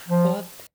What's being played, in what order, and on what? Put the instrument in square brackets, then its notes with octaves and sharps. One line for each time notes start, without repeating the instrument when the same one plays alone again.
[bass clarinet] F3